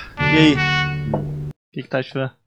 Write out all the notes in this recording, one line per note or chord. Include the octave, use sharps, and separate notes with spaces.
D#2 D3 F#3 D4
F#4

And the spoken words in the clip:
e aí? Hum. O que, que tá achando?